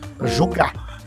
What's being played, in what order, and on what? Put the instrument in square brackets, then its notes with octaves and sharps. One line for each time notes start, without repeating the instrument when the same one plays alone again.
[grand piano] F#3 A#3 F4